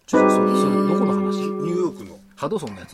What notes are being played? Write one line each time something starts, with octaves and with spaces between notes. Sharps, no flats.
G3 C4 D#4 F#4 G#4 B4 D6